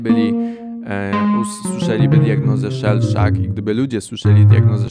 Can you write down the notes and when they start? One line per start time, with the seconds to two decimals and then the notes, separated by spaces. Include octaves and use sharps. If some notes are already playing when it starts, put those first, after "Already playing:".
0.09 A#3
1.13 G#3
1.65 F#3
1.82 F3
2.00 C#3
2.12 D#3
2.17 C#3
2.43 C3
2.69 C3
2.86 A#2
3.03 G#2
3.20 F#2
4.25 G#2
4.50 A#2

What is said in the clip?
byli usłyszeliby diagnozę shell shock i gdyby ludzie słyszeli diagnozę